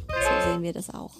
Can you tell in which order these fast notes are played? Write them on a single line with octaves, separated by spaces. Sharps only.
D#5 C5 F4 C#5 A4